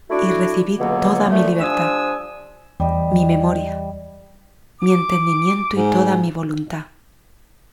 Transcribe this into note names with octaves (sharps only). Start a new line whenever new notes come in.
A3 D4 E4 F#4
C#2 B2 D3 F#3 A#3 B3
A#2 D3 F3 A3
F3 G3 D4 G#5 D#6 E6
E2 G3 D#5
D6
G#2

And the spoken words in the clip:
y recibid toda mi libertad, mi memoria, mi entendimiento y toda mi voluntad